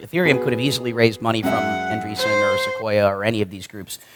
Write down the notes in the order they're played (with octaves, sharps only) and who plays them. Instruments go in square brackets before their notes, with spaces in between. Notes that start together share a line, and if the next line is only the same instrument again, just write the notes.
[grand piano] B3 F#4 G#4
[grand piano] F#2 G#3 E5 [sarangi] F#5
[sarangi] C5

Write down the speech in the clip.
Ethereum could have easily raised money from Andreessen or Sequoia or any of these groups,